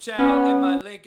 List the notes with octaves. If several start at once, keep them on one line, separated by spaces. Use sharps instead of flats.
B3 C#4